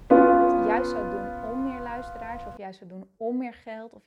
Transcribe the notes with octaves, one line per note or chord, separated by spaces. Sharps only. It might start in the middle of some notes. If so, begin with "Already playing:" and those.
B3 C#4 F4